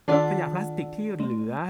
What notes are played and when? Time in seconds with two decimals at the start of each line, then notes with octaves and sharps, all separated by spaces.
0.08 D#3 D4 F4 D5 F#5 E6
1.20 A3